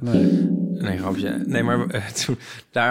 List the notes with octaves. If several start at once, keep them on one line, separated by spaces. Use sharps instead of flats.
F3 F#3 G#3 B3 C#4 D4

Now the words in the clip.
Nee. Nee, grapje. Nee, maar eh, toen, daar